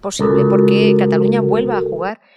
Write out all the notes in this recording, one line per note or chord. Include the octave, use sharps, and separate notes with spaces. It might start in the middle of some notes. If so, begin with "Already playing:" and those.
C#2 F#4 A4 A#4